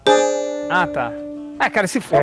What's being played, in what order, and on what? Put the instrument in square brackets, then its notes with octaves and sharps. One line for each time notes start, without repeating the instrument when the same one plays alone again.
[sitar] D4 [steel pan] G#4 [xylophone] C5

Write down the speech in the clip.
pô. Ah, tá. Ah, cara, se for.